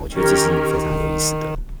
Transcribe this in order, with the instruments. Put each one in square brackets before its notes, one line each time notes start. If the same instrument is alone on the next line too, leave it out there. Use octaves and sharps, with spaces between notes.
[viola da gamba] D#3 [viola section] C#4 G4 A#4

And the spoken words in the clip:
我觉得这是非常有意思的。